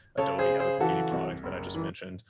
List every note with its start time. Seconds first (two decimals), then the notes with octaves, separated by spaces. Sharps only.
0.18 C#3 A4 C#5
0.38 G#4 C5
0.50 C#3
0.60 G#4 C5
0.80 E3 F#4 A4
1.12 C2
1.43 F#1
1.74 E3